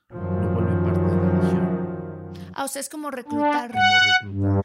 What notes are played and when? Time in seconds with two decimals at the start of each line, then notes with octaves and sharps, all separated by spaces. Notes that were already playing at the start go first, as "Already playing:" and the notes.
0.12 F#2 D#3 F3
3.28 D4
3.74 F#5
4.28 G2